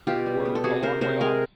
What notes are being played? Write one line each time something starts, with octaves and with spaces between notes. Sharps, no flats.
B2 F4 G4
G3
B3
A4
C3 F#4 G#4
C3 A#4 C5
C3 A#4 C5
G#3 G#4 A#4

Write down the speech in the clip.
we're a long way off.